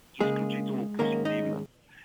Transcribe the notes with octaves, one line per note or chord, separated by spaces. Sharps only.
C#2 C#3 G#3 A#3 G#4
G#2 D#3 G#3 A#3 C#4 A#4
D#4 D#5